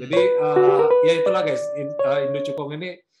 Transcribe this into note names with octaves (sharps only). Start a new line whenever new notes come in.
C#5
B4
F#4
G4
A#4
B4
D5
C#5